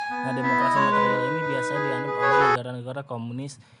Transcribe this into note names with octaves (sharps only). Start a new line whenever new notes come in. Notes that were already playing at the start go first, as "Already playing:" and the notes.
Already playing: G#5
B3
E4 E5
D#5
G#3 C#5
B4
D#4
D#4
G#4
G#4
C#5
B4
F#4 A4